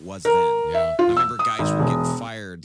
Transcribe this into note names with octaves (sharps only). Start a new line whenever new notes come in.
A#4
E5
F4
E6
D#6
G#1
E1